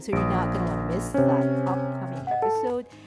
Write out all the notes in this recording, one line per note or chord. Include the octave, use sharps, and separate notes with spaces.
A#1 D#6 D7
C3 C#4 C5 C#5
D#5 F#5
A4 A5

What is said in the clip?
So you're not going to want to miss that upcoming episode.